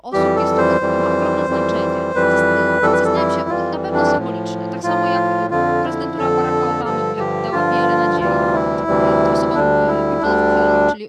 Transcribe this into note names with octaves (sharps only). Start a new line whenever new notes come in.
F2 E3 G3 G4
A4
C5
F2 E3 G3
F2 E3 G3
F2 E3 G3 B4
F2 E3 G3 A4
B4
A4
E4
F2 E3 G3 F4
D4
A2 F3
A2 F3 F4
F2 D3 F3 F4
E4
F2 D3 F3 A4
G2 D3 F3 A4
G4
G2 D3 F3 F4
D2 C3 E3 G3 F4
E4
D2 C3 E3 G3
D2 D3 G3 D4
E4
D2 D3 G3 D4